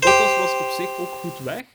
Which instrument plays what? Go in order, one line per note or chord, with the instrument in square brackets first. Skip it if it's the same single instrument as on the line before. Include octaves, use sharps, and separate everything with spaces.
[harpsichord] G4 C5